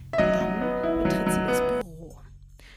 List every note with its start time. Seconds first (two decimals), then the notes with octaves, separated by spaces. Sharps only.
0.13 E5
0.18 F#3 D#5
0.41 F#3
0.61 B3
0.83 E4
1.05 F#3
1.27 F#3
1.48 B3